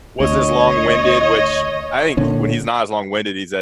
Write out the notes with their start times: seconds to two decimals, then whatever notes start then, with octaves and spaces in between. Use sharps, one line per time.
0.20 D2 C#5 D#5
2.17 A#2 D3 C#4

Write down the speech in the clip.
Wasn't as long winded, which I think when he's not as long winded, he's at